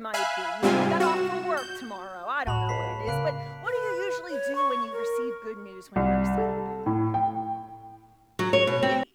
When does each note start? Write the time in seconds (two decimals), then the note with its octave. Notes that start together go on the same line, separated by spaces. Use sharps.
0.14 E5 F5 G#5 B5 F#6
0.62 G#2 C3 G3 C4 F4 G#5
1.00 F#4 E7
1.57 G6
2.47 A2 F#4 A5 B5 F7
2.69 C#2 B5 B6 C7
3.07 C#3 A#3 B5 F#6 D7
3.66 B4
4.30 C#5
4.55 C#6
4.93 A#4
5.96 C2
6.38 A4
6.86 A2
7.14 G5
8.39 F#3
8.53 C#5
8.67 B2
8.83 C4